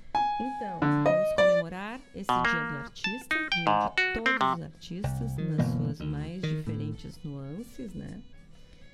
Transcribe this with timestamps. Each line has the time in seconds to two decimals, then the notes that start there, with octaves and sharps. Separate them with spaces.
0.15 G#5
0.82 D3
1.06 D#5
1.38 D5
2.29 B2
2.45 A#3
3.04 A5
3.31 D#4
3.52 G5
3.67 G#2
3.98 F#4
4.26 C4
4.41 C3
5.04 C2
5.38 D#3
5.58 G1 B2 E3 A#3
6.00 D2
6.43 D#3
6.67 A2